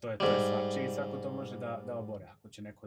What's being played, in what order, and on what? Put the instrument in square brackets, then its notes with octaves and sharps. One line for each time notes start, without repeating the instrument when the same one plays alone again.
[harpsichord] G#2 G3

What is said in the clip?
to je, to je svačije i svako to može da, da obore. Ako će neko